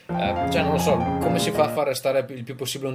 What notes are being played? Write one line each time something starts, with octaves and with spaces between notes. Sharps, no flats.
F3
G5
F2
C#3 F5
F2 G5
F3
G#5
F2
G5
C#3
A#2 F5
G#3
A#2 D#5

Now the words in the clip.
Eh, cioè, non lo so, come si fa a far restare il più possibile un